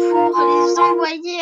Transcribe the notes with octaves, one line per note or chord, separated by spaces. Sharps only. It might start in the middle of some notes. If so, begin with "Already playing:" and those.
Already playing: F4 A#4
F5 A#5
F4 A#4 G#5 C6
F4 A#4 G#5 C6